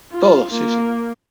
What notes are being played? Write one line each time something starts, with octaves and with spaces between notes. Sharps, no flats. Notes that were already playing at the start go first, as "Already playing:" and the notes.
F4
A#3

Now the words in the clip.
Todo, sí, sí.